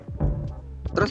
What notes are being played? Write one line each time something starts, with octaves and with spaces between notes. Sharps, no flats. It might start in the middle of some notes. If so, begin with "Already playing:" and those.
G1 D2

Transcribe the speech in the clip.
Terus